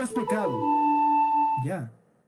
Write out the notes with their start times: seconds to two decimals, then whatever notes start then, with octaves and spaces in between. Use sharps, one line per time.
0.10 A4 B5
0.27 B4 A5
0.44 F#4 B5
0.51 E4
0.59 D4 A5